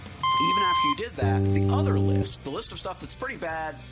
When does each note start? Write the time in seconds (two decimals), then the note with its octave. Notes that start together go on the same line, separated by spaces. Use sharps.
0.23 C6
1.22 G2